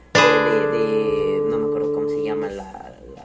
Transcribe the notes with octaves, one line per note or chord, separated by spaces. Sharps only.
D3 D4 G#4 B4